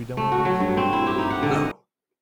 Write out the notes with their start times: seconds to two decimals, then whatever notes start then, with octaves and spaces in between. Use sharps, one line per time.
0.17 A3
0.32 F#4
0.45 F#3
0.60 G2
0.77 C4
0.93 E4
1.06 G4
1.18 D#4
1.30 F#5
1.43 D3
1.55 D#5